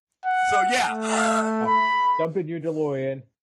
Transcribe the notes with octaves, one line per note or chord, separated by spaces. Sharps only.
F#5
A3
B5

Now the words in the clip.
so yeah. Jump in your DeLorean,